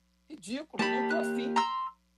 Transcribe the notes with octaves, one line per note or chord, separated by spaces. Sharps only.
A#3 G4 A5 B5
F#6
A#5 C6 E6